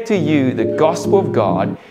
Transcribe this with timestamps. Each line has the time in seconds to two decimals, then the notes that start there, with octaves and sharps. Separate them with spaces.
0.15 A2 F3 B3
0.59 A3 D4 F4 G#4
1.04 A2 F3 G#3
1.47 F2 D3 G#3